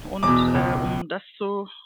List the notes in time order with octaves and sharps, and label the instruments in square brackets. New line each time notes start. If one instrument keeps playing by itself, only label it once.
[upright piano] E2 B2 D6
C#2 B2